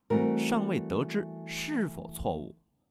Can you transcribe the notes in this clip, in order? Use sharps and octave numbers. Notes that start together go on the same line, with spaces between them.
E3 G3 A3 C4 F#4 A#4